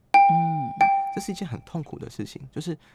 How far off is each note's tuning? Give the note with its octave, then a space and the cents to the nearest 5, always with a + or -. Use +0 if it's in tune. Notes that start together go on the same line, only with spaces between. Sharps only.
G5 +25
G5 +10